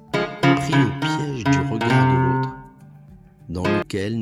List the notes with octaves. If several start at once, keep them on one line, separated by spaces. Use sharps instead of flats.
F3 G#3
C#3 F3
C#3 F3
D#3
C#3
A#2
C3
F3 G#3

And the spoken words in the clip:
pris au piège du regard de l'autre, dans lequel